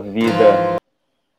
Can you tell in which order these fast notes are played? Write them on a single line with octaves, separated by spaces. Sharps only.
G#2 E3 F3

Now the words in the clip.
vida